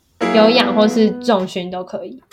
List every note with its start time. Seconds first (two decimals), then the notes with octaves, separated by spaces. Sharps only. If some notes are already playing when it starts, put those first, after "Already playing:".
0.21 F#3 A#3 E4 G#4
0.37 B3
0.55 B3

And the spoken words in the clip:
有氧或是重训都可以。